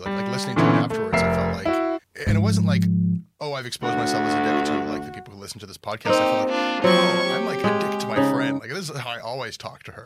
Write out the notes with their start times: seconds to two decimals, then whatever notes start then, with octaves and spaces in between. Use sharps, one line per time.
0.06 G3
0.56 A#2 D3 E3 B3 C#4
0.90 A3
1.13 F1 A#4 E5 C7
1.65 E4 F#4
2.27 G#2 F3
3.82 D2 F#4
6.05 A#3 C4 D#4 G4
6.48 D4 F4
6.84 F3 F#3 C4 C#6 G#6
7.28 G4
7.64 G#3 G#4
8.16 C#3 D#4